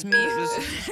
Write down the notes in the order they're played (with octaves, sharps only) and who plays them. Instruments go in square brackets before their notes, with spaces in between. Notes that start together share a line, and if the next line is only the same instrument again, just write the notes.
[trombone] A#4 [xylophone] G#6